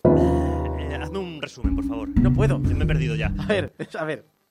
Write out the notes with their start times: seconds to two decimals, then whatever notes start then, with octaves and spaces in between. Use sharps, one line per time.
0.04 D#2 C3 F3 C#4 F4 B4
1.64 C#4 D4
2.16 C3 B3
2.36 C#3 D4
2.64 F2
2.82 D#3 F4
3.24 G2